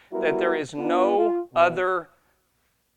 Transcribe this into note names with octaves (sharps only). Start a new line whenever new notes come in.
F#3 G3 B3 E4 F#4 A#4
B3 D4 F4
F4
B2